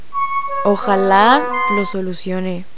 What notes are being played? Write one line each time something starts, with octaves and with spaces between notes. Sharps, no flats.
C#6
C#5
B3
B3
C6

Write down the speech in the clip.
Ojalá lo solucione.